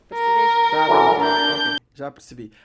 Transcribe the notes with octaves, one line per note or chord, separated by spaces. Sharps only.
A#4
F#2 D3 E3
D4 A#4 G6